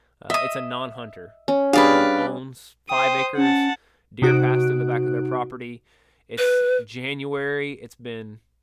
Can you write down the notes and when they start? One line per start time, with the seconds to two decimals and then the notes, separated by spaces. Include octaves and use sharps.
0.30 D#5 E5 D#6
1.48 C#4
1.73 G3 D4 G#4 B4 D5 F5
2.90 C5 G5 D#6
3.37 C#4 F#5 A5
4.22 C3 D#4 F#4 F#6 D7
6.38 B4